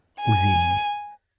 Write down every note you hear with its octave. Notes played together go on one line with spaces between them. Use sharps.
G#5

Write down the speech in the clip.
у вільні